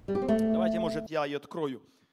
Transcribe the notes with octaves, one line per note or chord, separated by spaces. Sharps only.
G3
G4
C4
A3